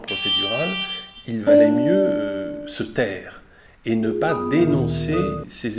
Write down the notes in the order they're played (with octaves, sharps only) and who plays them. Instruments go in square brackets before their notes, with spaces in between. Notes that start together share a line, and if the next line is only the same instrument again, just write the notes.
[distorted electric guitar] G4
[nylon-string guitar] D4
[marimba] F4 G#4
B3 B5 D#6
D2 A#2 D#3 F4 A#4 E5
D3 A4 D#6